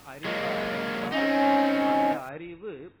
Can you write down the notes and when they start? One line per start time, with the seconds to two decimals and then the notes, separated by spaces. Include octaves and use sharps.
0.25 F#3 G#3 A#3
1.12 C4 C#4 D#4